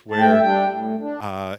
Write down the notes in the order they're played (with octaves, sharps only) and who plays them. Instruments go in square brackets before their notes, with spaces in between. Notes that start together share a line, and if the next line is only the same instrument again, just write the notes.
[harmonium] A2 A5
G5
E5
G3 D4 G5
A2
D4